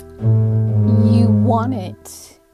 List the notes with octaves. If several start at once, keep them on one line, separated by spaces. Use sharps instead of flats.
A2
G#2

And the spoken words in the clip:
you want it.